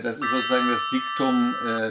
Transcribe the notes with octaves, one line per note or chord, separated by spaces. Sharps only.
D6 E6 G6 A6 B6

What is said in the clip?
das ist sozusagen das Diktum äh,